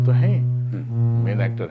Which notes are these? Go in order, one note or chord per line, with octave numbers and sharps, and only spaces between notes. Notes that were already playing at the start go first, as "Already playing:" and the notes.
Already playing: B2
A#2